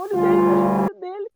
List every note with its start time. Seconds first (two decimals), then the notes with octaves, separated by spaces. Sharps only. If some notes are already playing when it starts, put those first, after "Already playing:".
0.12 D2 C#3 E3 G3 F4